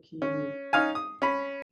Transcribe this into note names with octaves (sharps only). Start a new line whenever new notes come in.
C#4
C#4 D#4 F5 G#5
D#6
C#4 B5